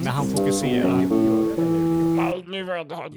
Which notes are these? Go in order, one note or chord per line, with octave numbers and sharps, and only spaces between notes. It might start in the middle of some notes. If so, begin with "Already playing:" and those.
C2
G2
B2
F#2
A2
E3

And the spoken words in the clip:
När han fokuserar. Gör- Gör jag det nu? Det gör jag. Nej, nu var jag inte hört det.